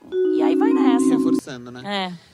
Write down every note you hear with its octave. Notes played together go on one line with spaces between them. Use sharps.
F#4
D#4
C#4
C#4
C4